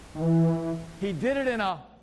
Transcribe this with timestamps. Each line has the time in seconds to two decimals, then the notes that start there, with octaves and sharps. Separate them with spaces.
0.15 D#3
0.22 E3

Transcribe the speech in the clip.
he did it in a